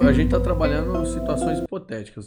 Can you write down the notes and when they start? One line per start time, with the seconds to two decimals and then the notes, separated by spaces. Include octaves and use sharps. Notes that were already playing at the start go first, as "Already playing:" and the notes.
0.01 A1 G2 F3 B3 C4 C5
0.32 B4
0.64 C4 C5
0.94 E4 E5
1.41 F4 F5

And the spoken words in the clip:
A gente tá trabalhando situações hipotéticas.